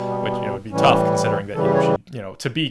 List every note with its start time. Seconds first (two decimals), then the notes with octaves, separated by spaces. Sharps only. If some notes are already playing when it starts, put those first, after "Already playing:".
Already playing: B2 G3
0.09 B3
0.30 B3
0.71 A2 E3 G3 C#4
1.54 C#3 E3 G3 A4
1.65 G4
1.75 C#5